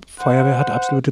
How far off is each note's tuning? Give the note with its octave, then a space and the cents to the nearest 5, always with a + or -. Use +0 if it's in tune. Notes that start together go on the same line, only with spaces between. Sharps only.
C5 -25 F#5 -15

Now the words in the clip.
Feuerwehr hat absolute